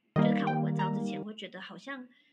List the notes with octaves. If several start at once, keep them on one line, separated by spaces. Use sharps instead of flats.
D#3 G3 A#3 D#5
G5
A#5